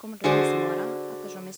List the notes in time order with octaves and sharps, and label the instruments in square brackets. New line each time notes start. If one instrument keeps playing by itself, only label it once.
[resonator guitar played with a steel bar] D3 F#4 G#4 C5 D5